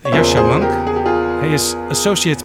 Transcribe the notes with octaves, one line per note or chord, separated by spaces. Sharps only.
C#5
E2 C#3 F3 A#3 C5 E5
G#4 C5
G4 A#4
G#4
G4
F4 G#4